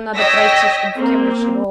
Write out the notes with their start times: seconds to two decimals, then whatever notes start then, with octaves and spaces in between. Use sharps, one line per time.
0.15 C#5 D#5 G5 E6 A#6 B6
0.95 A#3 C4